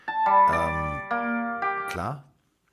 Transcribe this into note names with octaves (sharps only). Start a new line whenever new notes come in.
A5
G3
D5
A#3
G4